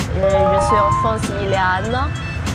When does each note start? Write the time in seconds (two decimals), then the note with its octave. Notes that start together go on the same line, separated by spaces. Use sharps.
0.23 D5
0.35 G#5
0.46 D#6
0.58 A#5
0.69 C6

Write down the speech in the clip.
Euh, je suis en France il y a un an.